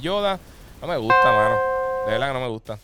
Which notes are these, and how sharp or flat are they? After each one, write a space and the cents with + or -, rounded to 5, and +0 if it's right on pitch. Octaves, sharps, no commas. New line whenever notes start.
C5 +5 F#5 +0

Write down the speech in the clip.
Yoda? No me gusta, mano. De verdad que no me gusta.